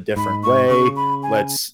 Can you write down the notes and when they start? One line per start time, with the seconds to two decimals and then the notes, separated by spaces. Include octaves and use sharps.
0.16 G#2 B5
0.43 C#6
0.70 C#3 C#6
0.96 B5
1.23 G#5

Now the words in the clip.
different way. Let's,